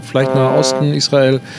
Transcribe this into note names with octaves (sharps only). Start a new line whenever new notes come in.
C3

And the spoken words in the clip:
vielleicht nach Osten, Israel,